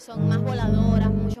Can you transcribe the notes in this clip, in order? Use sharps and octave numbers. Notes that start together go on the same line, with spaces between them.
A2 D#3 G#3
G1 F#2 G#3 A3